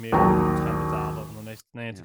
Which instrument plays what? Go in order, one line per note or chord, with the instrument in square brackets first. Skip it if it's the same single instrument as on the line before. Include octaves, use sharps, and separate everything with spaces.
[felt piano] A#1 D#2 F#3 G5 A#5